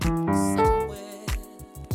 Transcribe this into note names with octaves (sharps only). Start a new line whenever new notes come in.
E3
G2
A4